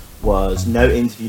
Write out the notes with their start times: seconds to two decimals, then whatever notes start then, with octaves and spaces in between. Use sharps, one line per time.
0.24 D1
0.56 F#2
0.78 C2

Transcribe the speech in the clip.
was no interview,